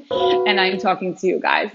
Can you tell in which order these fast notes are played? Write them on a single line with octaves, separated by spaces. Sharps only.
B4 F#4 F5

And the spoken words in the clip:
and I'm talking to you guys.